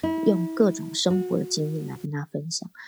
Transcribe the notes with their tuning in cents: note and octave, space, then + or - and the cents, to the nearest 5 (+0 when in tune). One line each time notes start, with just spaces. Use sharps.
E4 -35
F#4 -30